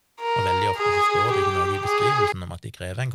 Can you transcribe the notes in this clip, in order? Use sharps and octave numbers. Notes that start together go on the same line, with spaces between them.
A#4
G#4
G4
G#4